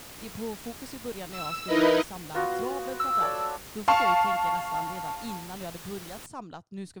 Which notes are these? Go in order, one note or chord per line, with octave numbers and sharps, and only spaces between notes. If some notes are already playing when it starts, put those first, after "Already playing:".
E6
D#4 E4 A#4 B4 D#5
B3 F4 F#4
E6
A4 C#5 D5
F5 A5 C#6